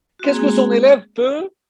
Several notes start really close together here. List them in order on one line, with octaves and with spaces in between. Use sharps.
F#4 C4 A#3 G#4 G#3